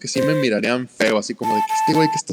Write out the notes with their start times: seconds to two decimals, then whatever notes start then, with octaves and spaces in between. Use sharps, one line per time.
0.15 C5
1.43 A5
1.69 A5
1.94 A5